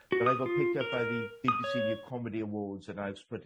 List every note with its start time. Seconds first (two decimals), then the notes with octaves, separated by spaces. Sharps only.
0.12 F#4
0.26 D#6
0.46 F4
0.81 A#4
1.48 D#6
1.64 C#5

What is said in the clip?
But I got picked up by the BBC New Comedy Awards and I was put